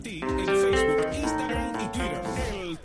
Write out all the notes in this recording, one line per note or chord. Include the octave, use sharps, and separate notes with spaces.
C3 D#4
G3 G4
C4 A4
D#3
A2 D#4
A#3 D#4
A2
F3
A2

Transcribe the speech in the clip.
ti en Facebook, Instagram y Twitter. El